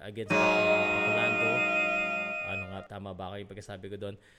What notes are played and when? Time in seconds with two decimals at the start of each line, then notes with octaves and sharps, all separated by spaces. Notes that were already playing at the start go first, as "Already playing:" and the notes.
0.30 G#2 F#3 D#5 F5 D#7